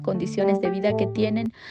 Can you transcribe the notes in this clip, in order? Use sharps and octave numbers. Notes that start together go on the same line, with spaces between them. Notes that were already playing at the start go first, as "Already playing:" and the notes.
Already playing: D3
A3
G3 G4
G4
A2 A3
A3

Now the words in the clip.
condiciones de vida que tienen